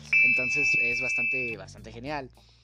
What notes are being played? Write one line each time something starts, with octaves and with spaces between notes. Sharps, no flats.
D7 E7